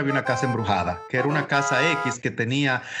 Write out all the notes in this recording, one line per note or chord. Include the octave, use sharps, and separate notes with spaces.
A4 D#5
C5 G5
A4
C4 F4 F#4
G3 F4 C#5
G#4 F5 B5